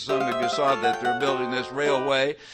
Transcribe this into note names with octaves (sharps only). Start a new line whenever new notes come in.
G4 C5 D#5 E5
F5
E5
F5
E5
F4 A4 C#5 F5
F#5
G5
F#5
F#5
F#4 A4 C5 D#5 G5
D#4 G4 B4